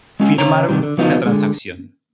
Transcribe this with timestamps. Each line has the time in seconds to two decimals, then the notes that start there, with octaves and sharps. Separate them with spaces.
0.20 G#3 C#4 F4
0.38 C#3 C#5 A#5
0.69 C3 D#3 G3
0.83 D3
0.97 C#3 F#3 B3 D#4 F4
1.26 D3 G#3